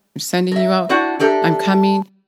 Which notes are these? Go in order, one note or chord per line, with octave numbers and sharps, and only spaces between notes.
A#4 E5
C4 D4 E4 F#4 D5 F#5
D4 G4 A4 A#4 E5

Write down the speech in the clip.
I'm sending you out. I'm coming.